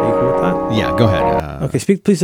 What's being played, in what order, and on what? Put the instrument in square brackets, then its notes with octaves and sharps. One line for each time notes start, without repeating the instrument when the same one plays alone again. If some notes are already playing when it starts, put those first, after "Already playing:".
Already playing: [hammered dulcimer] G#2 D#3 F#3 C#4 G#4 A#4 C#5
D#4
F#4
G#4
C#5
A#2 F#3 A#3